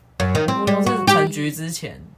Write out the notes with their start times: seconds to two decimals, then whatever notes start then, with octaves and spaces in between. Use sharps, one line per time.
0.20 F#2
0.35 D#3
0.48 C4
0.67 G3
0.87 F#4
1.07 G4